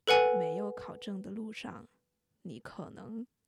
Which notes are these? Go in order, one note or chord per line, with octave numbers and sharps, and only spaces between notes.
A4 B4 F#5 G#5